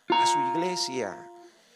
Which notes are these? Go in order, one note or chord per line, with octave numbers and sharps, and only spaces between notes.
F4 A#5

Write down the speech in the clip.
a su iglesia.